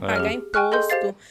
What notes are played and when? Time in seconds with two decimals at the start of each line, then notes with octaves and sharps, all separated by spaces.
0.16 G4 G#4 F6
0.54 G5 G#5 C#6 F6 F#6
0.72 G#4 A4 D#5 C6 G6
0.90 G4 C5 F5 A6 C7